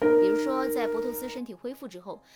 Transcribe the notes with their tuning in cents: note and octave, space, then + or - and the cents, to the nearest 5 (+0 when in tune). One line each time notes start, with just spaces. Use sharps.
D#4 -30 A#4 +0